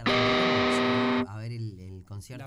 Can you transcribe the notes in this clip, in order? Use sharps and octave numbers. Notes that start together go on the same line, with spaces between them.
B3 G4 D#5